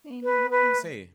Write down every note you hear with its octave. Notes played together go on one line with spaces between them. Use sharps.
B4
B4